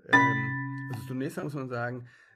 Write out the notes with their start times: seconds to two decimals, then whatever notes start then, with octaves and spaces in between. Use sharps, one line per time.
0.13 C3 C#4 B5 A6